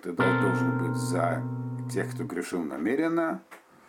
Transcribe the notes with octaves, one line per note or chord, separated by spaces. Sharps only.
B2 C4 A4 A#4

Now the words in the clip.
то должен быть за тех, кто грешил намеренно,